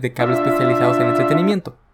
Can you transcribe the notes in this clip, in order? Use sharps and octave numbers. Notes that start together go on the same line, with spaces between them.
D4 F4 E5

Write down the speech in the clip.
de cable especializados en entretenimiento,